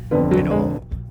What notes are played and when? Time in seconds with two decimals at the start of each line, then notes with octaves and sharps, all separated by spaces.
0.11 F2 D3 B3
0.31 F#3
0.51 G#3